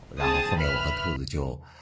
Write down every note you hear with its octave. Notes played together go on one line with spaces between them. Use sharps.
C4 G#4 A5 D#6
B4 E5 B5 F6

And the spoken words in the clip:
然后后面我和兔子就